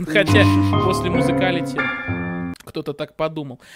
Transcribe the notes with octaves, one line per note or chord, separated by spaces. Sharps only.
D#3
G2 C6 D#7
D1 D#5 C6 D#6 G7
C#3 B3 C4 C#7
D6 F6 G#6 A6 C7 D7
F2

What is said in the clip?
Хотя после музыкалити кто-то так подумал.